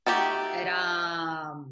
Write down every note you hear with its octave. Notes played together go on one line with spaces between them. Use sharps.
D#3 A3 F#4 G4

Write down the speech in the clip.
era